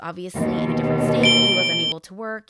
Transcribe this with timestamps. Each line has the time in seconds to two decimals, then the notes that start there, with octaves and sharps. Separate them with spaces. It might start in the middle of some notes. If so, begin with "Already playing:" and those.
0.35 D#2 B2
1.23 D7 G7